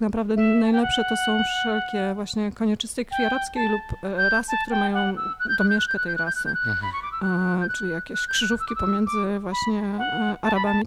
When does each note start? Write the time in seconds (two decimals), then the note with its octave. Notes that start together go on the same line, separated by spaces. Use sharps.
0.36 E5
0.65 A5
0.73 G5
0.82 F#5
3.11 G5
3.56 A5
4.18 G6
4.48 A5
4.71 G5
4.94 F#5
5.17 E6
5.40 F#6
5.49 G6
5.59 F#6
5.69 G6
5.78 F#6
5.88 G6
5.97 F#6
6.07 G6
6.16 F#6
6.26 G6
6.35 F#6
6.46 G6
6.54 F#6
6.82 B5
6.93 C#6
7.02 D6
7.12 E6
7.23 F#6
7.61 G6
7.69 F#6
8.14 F#6
8.28 G6
8.41 F#6
8.60 E6
8.68 D6
8.75 E6
9.06 D6
9.52 B5
9.98 F#5
10.44 A5
10.55 B5
10.66 A5